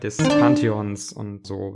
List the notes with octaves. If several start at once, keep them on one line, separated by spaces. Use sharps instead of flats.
D#3
C4
D4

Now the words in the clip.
des Pantheons und so.